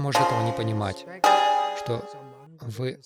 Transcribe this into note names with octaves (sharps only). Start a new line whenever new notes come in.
C#3 F3
G3 G#4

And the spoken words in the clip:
может этого не понимать, что вы